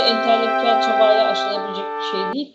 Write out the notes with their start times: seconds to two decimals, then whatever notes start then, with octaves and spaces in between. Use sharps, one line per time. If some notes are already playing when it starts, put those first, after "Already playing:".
Already playing: C4 G4 E5 G5
1.53 D4 A4 D5 G5